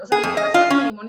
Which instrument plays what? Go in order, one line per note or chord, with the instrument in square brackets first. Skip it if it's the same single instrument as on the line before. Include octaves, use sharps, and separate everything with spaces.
[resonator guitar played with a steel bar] G#4
F2
D#5
F4
C#4